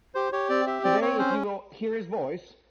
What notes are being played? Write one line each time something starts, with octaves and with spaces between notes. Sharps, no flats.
G4 C5
G4 C#5
C4 D5
G4 E5
C4 D5
C4 C#5
C#4 C5